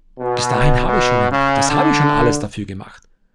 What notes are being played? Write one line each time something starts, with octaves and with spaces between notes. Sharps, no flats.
B2
B2
C#3
D3